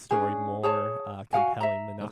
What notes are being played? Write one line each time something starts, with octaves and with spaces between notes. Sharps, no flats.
C#4 D4 G#4
G#4 C#5 A5
F#4 G#4 F5 G#5
E5 A#5